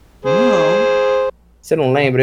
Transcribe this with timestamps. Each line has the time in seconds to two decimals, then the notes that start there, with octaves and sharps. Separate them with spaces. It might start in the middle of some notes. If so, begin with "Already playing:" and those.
0.25 G#4 C5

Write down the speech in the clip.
Não. Você não lembra?